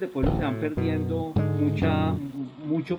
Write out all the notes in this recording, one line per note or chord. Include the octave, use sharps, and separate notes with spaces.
D1 A1
A2
F#2 B2
G#2 D3 F3 G#3
F#2 A#2 D3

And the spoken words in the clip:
de pueblo se van perdiendo mucha, mucho